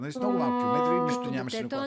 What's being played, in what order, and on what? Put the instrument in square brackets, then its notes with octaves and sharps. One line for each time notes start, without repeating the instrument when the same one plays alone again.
[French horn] B3